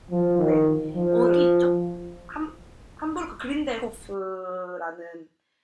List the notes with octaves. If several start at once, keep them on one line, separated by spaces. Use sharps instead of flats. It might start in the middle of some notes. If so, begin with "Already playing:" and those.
F3
D#3
F3